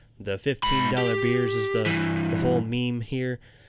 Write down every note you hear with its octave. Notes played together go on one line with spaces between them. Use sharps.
G#2 B5
G4
G2 E3